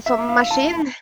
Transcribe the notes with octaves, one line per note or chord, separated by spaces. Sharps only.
E5
F5
A5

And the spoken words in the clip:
som maskin,